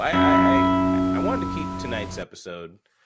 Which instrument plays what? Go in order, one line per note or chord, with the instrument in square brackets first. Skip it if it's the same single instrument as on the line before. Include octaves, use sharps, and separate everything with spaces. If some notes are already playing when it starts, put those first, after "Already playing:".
[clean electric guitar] F#2 E4